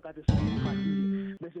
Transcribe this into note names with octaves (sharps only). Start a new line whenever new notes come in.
F#2
G#2
A3
C3
G3